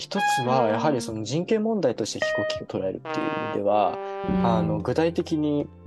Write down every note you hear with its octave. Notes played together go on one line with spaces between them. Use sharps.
G#5
A#3
D#5
D#3
G3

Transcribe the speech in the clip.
一つは、やはりその人権問題として気候危機を捉えるっていう意味では、うん、あの、具体的に、